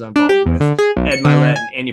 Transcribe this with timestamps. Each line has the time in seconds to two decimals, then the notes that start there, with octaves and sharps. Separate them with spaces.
0.16 D4
0.29 G4
0.46 E2
0.60 D3
0.79 G#4
0.97 B1
1.12 C#7
1.25 D3
1.56 G#5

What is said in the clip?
I'm involved with. Ed Mylett and Andy